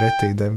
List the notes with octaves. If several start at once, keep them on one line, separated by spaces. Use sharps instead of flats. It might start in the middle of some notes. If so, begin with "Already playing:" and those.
Already playing: G5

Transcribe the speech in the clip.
retīdēm